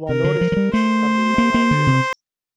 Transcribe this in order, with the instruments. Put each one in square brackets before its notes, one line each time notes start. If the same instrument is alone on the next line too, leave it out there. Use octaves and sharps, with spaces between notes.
[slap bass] C3 [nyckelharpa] A#4
[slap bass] D3
F3
F3
G3
[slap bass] A3 [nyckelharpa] C5
[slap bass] A#3
A#3
D3
C3